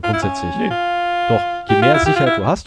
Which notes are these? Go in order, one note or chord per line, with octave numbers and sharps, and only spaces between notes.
F4
E4
C#4
F4
G4
F4
E4
G4
F4
E4